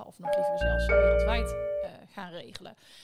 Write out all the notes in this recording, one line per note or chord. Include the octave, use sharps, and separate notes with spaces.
D5 G#5
A#1 D5 G6 F7
G#4 A#4 D5 F6 C#7